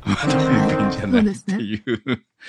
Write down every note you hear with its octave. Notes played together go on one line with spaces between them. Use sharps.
D3 D#3 C4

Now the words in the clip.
まだ本編じゃないってはいそういう。